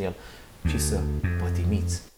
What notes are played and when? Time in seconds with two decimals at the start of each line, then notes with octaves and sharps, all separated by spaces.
0.65 D2
1.23 F2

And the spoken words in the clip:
El, ci să pătimiți